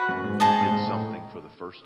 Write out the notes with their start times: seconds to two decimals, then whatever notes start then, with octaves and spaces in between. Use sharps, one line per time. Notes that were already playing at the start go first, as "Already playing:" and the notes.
Already playing: F#4 B4 F#5 B5
0.09 F#2
0.24 G#2
0.40 G#2 D#4 G#4 D#5 A5
0.61 G#2
0.71 G#2
0.87 A2